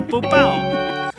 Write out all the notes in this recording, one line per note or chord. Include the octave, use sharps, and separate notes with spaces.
F#3 C#5 G5
D3 F#4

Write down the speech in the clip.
bo, bow.